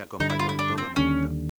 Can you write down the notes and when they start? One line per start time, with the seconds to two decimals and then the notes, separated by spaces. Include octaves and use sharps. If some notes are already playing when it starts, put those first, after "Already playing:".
0.20 G2 D3 G3 D#4
0.30 E4
0.39 F4
0.49 E4
0.59 D4
0.78 C4
0.96 D#2 D3 G3 C#4